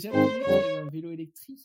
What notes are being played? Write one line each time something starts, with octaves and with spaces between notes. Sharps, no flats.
G#2 D#3 G#3 C4 C5
F2 D3 G3 C#5